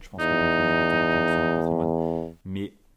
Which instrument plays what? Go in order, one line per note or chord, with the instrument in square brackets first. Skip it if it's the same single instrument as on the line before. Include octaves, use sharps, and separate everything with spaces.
[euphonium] E2 [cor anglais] D#4